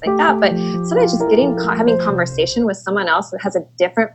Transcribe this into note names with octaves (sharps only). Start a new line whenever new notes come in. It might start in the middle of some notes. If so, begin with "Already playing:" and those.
A3 G4
A3
F3
F3
E4 F4
E4 A#4
A4
F3
A#4
A3
F3 C5
C3
C2